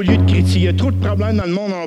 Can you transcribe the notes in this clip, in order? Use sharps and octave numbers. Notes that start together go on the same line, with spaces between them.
F#2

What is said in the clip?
lieu de critiquer. Il y a trop de problèmes dans le monde.